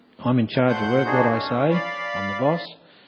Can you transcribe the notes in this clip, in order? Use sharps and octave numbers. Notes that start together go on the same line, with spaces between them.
A#2 A3 C5 F#5 G6
A#3 D4 D#4 F#4 G#4
C#4
D5 F5 B5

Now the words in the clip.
I'm in charge of work. What I say, I'm the boss.